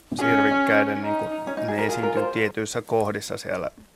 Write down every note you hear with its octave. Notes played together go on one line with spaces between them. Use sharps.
C#4 G#4
D#4
C#4
D#4
G#4
A#4
F4 G#4
A#4
C5